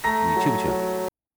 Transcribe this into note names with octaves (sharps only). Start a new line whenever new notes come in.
A3 A#5 A#6
F#3
F#3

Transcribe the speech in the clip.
你去不去啊